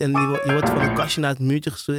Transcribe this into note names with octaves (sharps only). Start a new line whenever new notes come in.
G#5 C#6 D6 E6 A6 D#7
C#5
E6 G6 G#6 C7 D7 F7
A#1 E2 B2 G3 A3 A#3
A#1 A2 G6 C7 C#7
D#6 D7 G7